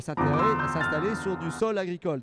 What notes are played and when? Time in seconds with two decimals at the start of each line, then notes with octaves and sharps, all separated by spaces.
0.17 E2 D3 F3 A#5 D6
0.33 D6
0.39 C6 E6
0.59 E6 G6
0.81 F6 A6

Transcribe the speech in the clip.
s'installer sur du sol agricole.